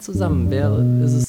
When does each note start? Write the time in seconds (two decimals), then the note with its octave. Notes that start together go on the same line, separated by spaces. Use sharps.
0.15 G2
0.30 F2
0.46 G2
0.62 G#2
0.78 B2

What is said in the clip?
zusammen? Wäre, ist es